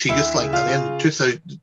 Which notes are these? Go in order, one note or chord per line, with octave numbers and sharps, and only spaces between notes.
D2 E4 E5
C#3
F4 F5
C#3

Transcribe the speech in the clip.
to Youthlink, and then 2000,